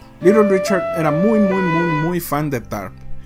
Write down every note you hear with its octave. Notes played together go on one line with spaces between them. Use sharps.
D5
E5
D5
B4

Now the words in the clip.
Little Richard era muy muy muy muy fan de Tarp,